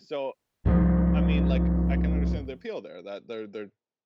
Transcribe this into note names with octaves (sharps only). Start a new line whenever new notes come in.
C2 G#2 F3 G#3